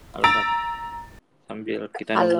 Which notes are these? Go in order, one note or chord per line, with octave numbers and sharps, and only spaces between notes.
A#5 E6 A6 D7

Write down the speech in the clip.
Halo Fel. Sambil kita Halo.